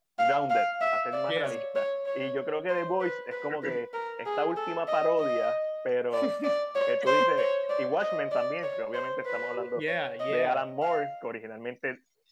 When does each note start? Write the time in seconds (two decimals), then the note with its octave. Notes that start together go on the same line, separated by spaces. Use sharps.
0.19 F5
0.50 F5
0.81 E5
1.13 D5
1.44 C#5
1.75 C#5
2.06 C#5
2.69 C5
3.00 B4
3.32 B4
3.63 B4
3.94 A#4
4.26 G#4
4.57 A4
4.88 D#5
5.19 D#5
6.13 D5
6.44 D5
6.75 C#5
7.06 C5
7.38 C#5
7.69 D5
8.00 D#5
8.32 D5
8.63 C#5
8.94 C5
9.26 B4
9.88 C#5
10.20 D#5
10.82 F5